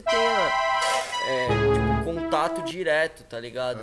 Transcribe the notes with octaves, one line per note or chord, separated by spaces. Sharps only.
E5 G5 B5 C6
B5
C#2 A2 G#4
E4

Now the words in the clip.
tenha, é, tipo, contato direto, tá ligado?